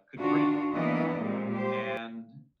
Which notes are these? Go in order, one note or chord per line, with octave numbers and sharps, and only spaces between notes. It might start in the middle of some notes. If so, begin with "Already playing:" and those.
D#3 D4 F4 F#4
E3 A#3 B3 D4 D5 D#5
A#2 G3 G#3 C4
G4 C5